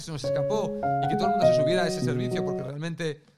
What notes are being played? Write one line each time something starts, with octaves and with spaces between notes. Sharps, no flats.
C#3 C#5
G#3
C#3 F5
F#5
G#3
F5
B2 D#5
F#3
B2
F#3